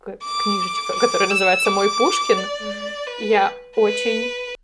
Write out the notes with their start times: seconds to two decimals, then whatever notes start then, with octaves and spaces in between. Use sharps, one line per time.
0.24 D6
0.95 D6
1.30 E6
1.65 D6
2.37 D5
3.07 B4
3.77 B4